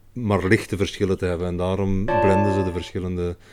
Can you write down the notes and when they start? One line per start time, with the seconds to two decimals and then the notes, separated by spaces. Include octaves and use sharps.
2.08 F4 C#5 D5 A5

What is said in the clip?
maar lichte verschillen te hebben. En daarom blenden ze de verschillende